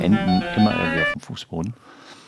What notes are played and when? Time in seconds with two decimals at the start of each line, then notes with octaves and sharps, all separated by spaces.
0.12 G3
0.28 F#5
0.41 F3
0.58 F#5
0.70 B3
0.85 C#4
0.97 D5